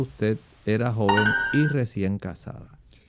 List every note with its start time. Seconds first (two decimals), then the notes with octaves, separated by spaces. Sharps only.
1.09 A#5
1.17 F#6
1.26 G6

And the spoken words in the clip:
usted era joven y recién casada.